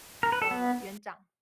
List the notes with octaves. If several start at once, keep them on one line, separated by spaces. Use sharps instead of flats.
A#4
B4
A4
B3